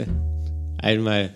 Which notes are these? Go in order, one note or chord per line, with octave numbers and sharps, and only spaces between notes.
D#2 D3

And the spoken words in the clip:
Einmal.